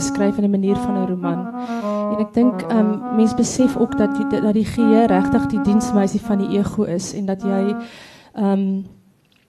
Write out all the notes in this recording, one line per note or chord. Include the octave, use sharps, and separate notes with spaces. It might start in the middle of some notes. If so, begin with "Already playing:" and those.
Already playing: C#4
B3
C#4
B3
A#3
B3
A#3
G#3
G#3
F#3
E3
F#3
B3
C#4
B3
C#4
C#4
C#4
C#4
B3
A#3
A#3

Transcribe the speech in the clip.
skryf in 'n manier van 'n roman. En ek dink ehm um, mense besef ook dat die, dat die geheue regtig die diensmeisie van die ego is en dat jy ehm um,